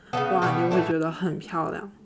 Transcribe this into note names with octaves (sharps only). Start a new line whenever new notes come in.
C#3 F#3 B3 A4
B2 G3 B3 F#4
A2 E3 A3 D4